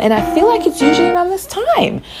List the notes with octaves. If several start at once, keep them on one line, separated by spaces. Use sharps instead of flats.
E4 F4 G5
A2 C3 D4 A#4 F#5